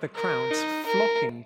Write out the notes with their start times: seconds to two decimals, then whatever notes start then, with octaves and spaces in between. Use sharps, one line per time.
0.16 A#4
0.51 D#4
0.86 A#4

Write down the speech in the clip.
the crowds flocking